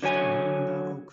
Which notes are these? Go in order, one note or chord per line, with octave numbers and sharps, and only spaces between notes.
D3 F#3 C#5 G#5